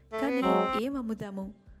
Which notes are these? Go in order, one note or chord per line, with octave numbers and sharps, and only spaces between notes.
A3
B3
F#3 G#3 C4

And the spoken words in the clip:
కానీ ఏం అమ్ముదాము?